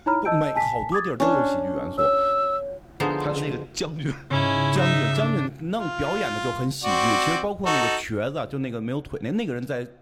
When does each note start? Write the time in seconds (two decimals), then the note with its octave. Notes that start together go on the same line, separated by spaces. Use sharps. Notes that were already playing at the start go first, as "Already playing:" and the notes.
0.06 D#4 E4 C#5 A#5 B5 F6
0.25 D#5 A5 E6 G6 D7
0.55 G#5 A5 B6
0.92 D6 D#6 G#6 A6
1.20 C#4 D4
1.98 C#5 E6
3.00 D3 F3 G#3 B3 D#4 C5
4.30 G#2 C#3 C#4 E4
4.79 D#4 E5
5.17 D4
5.77 F4
6.84 C4 F#4 D5
7.65 D#4 F#4 A4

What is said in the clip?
不每好多地儿都有喜剧元素。还有那个将军，将军，将军弄表演的就很喜剧。其实包括那个瘸子，就那个没有腿那那个人在